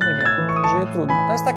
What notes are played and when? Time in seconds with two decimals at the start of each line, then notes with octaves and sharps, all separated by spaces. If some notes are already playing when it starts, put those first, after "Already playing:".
0.01 A2 F#6 A6
0.21 A6
0.25 E6 G#6
0.38 E3
0.49 C#6
0.56 D#6
0.64 A5 C#6
0.73 A2
1.09 E3 G#5 B5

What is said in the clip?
niewiele, żyje trudno. To jest tak